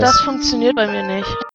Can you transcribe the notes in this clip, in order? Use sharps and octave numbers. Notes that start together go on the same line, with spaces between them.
D5 E6
D4
C5 A5
A#4 D5 D#6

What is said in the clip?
das funktioniert bei mir nicht.